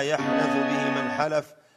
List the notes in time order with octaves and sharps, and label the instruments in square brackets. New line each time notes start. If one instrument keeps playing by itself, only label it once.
[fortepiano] C#3 D#4 [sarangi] B3 [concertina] C#5 A5 [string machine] D#5 G#5 D#6